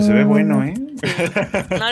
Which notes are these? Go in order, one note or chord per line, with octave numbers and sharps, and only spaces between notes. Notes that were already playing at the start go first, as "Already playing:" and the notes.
Already playing: G#3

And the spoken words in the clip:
se ve bueno, ¿eh? No